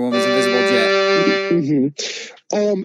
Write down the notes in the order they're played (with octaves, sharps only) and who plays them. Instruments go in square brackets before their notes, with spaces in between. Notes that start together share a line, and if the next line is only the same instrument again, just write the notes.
[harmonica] G3 D5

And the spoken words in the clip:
Woman's invisible jet. hmm Um,